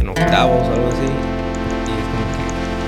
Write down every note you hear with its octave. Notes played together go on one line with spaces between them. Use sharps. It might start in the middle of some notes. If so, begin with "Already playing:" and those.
E3 F3